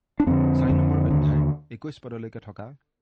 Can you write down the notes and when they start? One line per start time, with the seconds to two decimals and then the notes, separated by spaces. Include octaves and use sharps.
0.20 D4
0.27 F2 D3 C4
0.69 F2 D3
1.10 D#2 D3